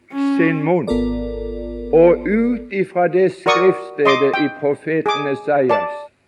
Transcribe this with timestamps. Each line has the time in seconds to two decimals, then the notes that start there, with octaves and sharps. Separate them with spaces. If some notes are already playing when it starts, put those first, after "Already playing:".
0.12 C#4
0.87 G#1 B3 F4 A4 A#4 D5
3.46 F#4 A#4 D5 C#6 D#6
4.05 D#5 C6 D6
4.34 G5
5.06 G#4 D6
5.69 D5 A5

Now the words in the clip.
sin munn, og ut ifra det skriftstedet i profeten Esaias